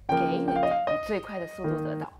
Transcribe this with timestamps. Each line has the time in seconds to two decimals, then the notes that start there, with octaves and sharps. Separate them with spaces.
0.09 C#3 F3 A#3 G5
0.48 G5
0.56 F5
0.63 D#5
0.71 F5
0.87 D#5
1.64 D#3 A#3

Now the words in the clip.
给予，以最快的速度得到？